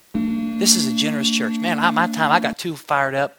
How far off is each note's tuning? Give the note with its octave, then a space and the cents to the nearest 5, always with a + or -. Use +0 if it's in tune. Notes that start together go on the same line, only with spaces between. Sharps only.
A#3 -45 D4 +0